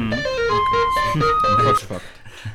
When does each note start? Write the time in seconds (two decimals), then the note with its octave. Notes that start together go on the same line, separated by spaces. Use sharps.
0.12 D5
0.25 C5
0.37 A#4
0.49 G#4 C6
0.74 A#4
0.97 D5
1.21 A#4 D#6
1.44 C5
1.60 G#4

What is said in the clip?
Mm. Ok, super. Nu, forši fakti.